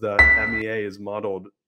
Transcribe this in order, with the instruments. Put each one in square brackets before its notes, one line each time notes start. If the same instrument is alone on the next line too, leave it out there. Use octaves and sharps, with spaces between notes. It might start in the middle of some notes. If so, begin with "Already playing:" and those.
[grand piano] B6